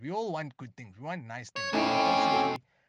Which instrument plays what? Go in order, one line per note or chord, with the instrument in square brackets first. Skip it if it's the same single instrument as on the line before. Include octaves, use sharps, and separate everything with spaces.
[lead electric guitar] C#5
[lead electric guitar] F2 C4 [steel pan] A3 D#4 E4 [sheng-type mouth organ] C#4 D6
[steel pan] F#4 A4